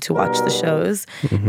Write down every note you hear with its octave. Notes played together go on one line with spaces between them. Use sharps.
B1 B2 G3 A#4